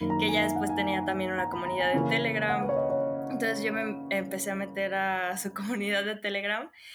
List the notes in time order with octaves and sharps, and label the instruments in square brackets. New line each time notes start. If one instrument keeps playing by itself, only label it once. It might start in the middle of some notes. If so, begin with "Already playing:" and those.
Already playing: [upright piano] F#2 D#3 A#3 A#5 B5
A#5
G#5
E5
F#5
G#5
A#5
B5
A#5
G#5
C#3 E3 A#3 C#4
F#5
B4
C#5
D#5
C#5